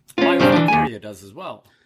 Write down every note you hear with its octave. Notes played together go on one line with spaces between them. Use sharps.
C#4 F4
G2 C#3 G3 C4 D4
E3 D4
D#2 G#5